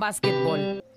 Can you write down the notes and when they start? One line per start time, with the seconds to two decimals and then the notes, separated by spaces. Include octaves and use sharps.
0.24 C3 G4 B4
0.48 G3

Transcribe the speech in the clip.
básquetbol.